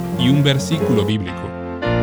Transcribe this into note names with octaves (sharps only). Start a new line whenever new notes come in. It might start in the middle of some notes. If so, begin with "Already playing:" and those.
Already playing: F3 F4
F#2
C#3
F#2
F#2 G#4 B4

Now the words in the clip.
y un versículo bíblico.